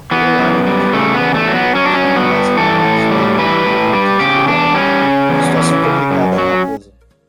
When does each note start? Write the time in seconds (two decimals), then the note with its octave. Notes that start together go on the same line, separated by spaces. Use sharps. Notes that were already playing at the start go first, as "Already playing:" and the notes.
0.11 E3 B3
0.39 F#2
0.67 G3
0.93 C#3 A3
1.14 B3
1.20 E2
1.34 A3
1.48 F#3
1.55 B3
1.75 F#3 C#4
1.85 D4
1.94 C#4
2.03 G2
2.16 B3
2.30 G2
2.57 E3 A4
2.84 A2
3.11 G3
3.38 E3 B4
3.66 A2
3.93 G3
4.20 C#3 G4
4.47 E2 D4
4.74 G3 C#4
5.02 C#3
5.29 E2
5.56 E3
5.84 C#3
6.11 F#2
6.38 F#3